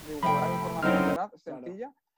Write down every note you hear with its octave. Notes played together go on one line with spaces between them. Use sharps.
C3 F3 A3 E5 G5 B5
F#1 D3 F#3 C4 C#4 D#4 E4 F6